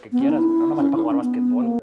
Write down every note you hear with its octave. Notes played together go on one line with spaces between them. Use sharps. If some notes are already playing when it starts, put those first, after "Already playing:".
B3
C#4
D#4
E4
C#4
E4
D#4
C#4
B3
A#3